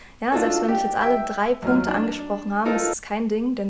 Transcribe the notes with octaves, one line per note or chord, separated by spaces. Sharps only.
D4 F4 F#4 A4
G4
E5 G5
D#2 F#3 F6
D4
D#4 F4 A4 A#4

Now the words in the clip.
Ja, selbst wenn ich jetzt alle drei Punkte angesprochen habe, ist es kein Ding, denn